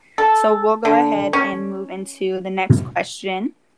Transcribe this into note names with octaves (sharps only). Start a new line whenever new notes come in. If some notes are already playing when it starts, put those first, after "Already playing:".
A4
D3
C#4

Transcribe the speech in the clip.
So we'll go ahead and move into the next question.